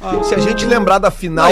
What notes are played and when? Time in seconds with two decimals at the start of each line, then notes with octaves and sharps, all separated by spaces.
0.12 E4 F4 G#4 A4
0.36 G#3 C5
0.60 G#3 A#4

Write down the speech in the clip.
Ah. Se a gente lembrar da final.